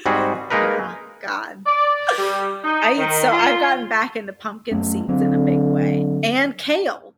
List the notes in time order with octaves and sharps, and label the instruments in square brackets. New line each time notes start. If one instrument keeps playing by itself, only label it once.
[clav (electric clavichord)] G#2 G3 C4 F#4 G#4
G#3 A#3 D#4 A#4 B4
[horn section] D5
G3
D#4
D#3
F4
[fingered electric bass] F#2 A3 C#4
[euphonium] D3 [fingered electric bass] F#3 C4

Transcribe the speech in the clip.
yeah, God. I eat so I've gotten back into pumpkin seeds in a big way and kale.